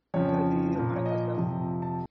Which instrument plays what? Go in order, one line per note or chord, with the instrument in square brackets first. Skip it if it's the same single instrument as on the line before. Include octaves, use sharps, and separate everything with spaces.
[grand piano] F2 C#3 F3 C#5
A#2 F3
C#5
D#5
F2 C3 F3
A5